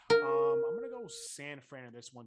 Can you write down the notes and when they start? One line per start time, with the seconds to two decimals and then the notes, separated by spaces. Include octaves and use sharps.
0.10 A#4